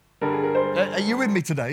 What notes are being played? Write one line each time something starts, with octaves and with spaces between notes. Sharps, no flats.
G2 D3 G3 A#4
G#4
A#4
C5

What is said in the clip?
Uh, are you with me today?